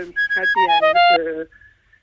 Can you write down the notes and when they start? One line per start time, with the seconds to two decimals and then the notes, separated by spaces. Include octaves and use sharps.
0.16 G#6
0.30 G#6
0.42 G#6
0.56 A#5
0.68 G#5
0.81 D#5
0.94 F5